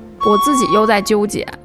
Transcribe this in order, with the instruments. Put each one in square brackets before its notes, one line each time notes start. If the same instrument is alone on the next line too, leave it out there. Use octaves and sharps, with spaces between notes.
[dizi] C#6